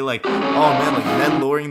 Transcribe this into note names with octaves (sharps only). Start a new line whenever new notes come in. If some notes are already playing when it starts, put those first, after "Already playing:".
G#3 C4 D4 F#4 G4
C#4 A4 C#5
A#4 C5 D5 F5 F#5 A5
D3 C4 C#4 D#5
E2 G#2 D#4 F4 G#4 A#4
D3 E3 D#4 F4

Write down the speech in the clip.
like oh man like men lowering